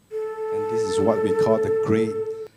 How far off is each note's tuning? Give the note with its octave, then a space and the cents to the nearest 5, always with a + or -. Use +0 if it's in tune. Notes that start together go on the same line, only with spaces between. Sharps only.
A4 -5